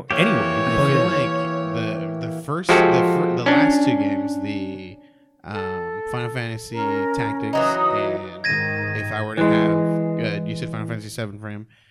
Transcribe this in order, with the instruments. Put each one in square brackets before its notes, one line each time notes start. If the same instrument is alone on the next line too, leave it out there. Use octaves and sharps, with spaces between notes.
[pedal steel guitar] E3 A#3 G4 [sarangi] C#5
[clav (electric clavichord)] F3 G#3 F#4 G4 A4
C#4 D4
[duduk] A4
[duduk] C#4 [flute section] A#4
[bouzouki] E3 F#3 D#4 [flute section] D#6
[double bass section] G#2 D#3 [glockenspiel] G#6 A#6 D#7
[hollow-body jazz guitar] E3 G#3